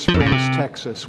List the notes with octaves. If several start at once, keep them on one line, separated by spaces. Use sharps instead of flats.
F3
F2
A#2
G2
C3